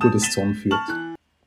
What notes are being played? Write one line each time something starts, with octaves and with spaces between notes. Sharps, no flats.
A5 D#6 G6 E7
A6 B6 D#7 E7 G7
A5 C#6 F6 F#7
E3 F#6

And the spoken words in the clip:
Gottes Zorn führt.